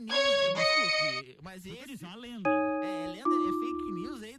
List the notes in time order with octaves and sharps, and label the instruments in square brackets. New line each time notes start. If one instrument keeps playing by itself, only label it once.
[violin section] C#5 G#6
D#5 C#7
[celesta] D#4 C#5 G#5 D#6 G#6 D#7
D#4 F4 D6